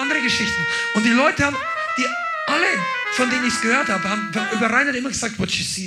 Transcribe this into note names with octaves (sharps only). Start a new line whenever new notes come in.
B4
A#4
C5
E5
D#5
E5
E5
F5
E5
D#5
D5
C#5
C5
B4
G#4
G4
D4
E4
F#4
G4
F#4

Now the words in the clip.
andere Geschichten. Und die Leute haben, die alle, von denen ich es gehört habe, haben über Reinhard immer gesagt, what you see